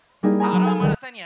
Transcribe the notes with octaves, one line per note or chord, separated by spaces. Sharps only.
G3 A#3 D#4 E4 G#4
G#5 A#5 B5 D#6 A#6
F#3
A4 F5 G#5
C#2 D#3 G3